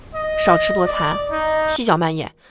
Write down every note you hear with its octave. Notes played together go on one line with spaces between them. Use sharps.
D#5
D5
D#4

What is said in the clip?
少吃多餐，细嚼慢咽？